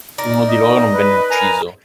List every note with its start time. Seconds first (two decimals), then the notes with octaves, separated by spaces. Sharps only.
0.18 D#4 A#4 D5
0.48 D#5
0.93 B4
1.30 A#4 G#5 A#5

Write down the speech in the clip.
uno di loro non venne ucciso.